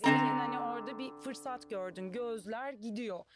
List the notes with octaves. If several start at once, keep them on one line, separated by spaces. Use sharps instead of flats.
D3 C4 A#5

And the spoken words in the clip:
senin ki. hani orada bir fırsat gördün. Gözler gidiyor.